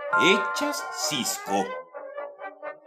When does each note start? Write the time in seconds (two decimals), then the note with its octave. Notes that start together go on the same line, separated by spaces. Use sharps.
0.13 A5 C6 F6